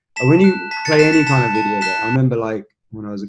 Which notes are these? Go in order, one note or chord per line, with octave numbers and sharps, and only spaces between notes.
A5 B6 E7
F#6
A5 B6
A6 C#7
F#6 B6 E7
B6 E7
A5 B6 E7
A5
F#6 B6 E7